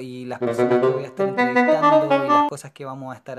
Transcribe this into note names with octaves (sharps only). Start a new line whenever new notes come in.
B2
A#2
B2
B2
C3
G3
B3
B3
D#4
D4
D#4
C#4
D4